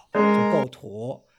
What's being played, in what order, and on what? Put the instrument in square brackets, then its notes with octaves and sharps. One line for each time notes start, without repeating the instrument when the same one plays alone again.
[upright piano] G#3 [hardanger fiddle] A#4